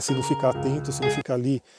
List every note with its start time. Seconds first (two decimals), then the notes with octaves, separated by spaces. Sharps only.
0.08 C#3 A#4
0.54 C#2
1.02 G#3 G#4